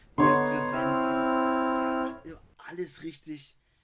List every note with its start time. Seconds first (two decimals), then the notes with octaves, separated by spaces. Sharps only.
0.18 D3 B3 D#4 C#5 C6
0.73 C4 E4 F6